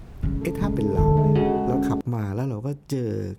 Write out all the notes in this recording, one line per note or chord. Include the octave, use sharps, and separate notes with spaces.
C#3 G#3
A4
C#3 G#3
A4
D3 A4
G#3
C#3 F#4
G#3
C#4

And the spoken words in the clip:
เอ๊ะถ้าเป็นเราเนี่ย เราขับมาแล้วเราก็เจอ